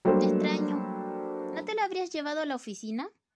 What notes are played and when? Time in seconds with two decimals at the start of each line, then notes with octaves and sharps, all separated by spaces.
0.05 F#3 G3 A3 A#3 D4 C5